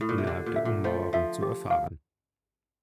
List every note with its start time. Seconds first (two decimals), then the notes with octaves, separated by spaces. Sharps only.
0.01 A2
0.09 A#2
0.18 C3
0.27 D3 G4
0.46 A#2
0.56 E5
0.65 A#2
0.84 F3 A3 C5
1.13 F3 E5
1.43 G4
1.71 F5